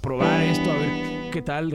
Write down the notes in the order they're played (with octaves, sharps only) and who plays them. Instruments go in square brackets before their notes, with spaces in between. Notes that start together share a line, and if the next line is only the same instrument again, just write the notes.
[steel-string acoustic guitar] D#2 D4 G#5 [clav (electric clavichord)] E3 G3 [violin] B3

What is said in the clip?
probar esto, a ver qué tal,